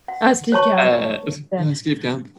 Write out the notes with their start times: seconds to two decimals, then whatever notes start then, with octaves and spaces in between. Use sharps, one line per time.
0.08 F#5
0.52 C5 C#5 A5 C#6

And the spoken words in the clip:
Ah, skrivkamp. Uh, skrivkamp.